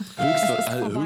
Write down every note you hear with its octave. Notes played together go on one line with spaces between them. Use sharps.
E5 F5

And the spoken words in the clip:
Höchst, Es ist also vorbei.